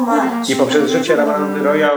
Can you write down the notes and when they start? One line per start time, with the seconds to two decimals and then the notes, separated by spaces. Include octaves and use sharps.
0.10 D4
0.20 C4
0.31 A#3
0.49 C4
0.68 C4
0.78 A#3
0.88 C4
1.07 F4
1.16 A#3
1.25 A3
1.35 G3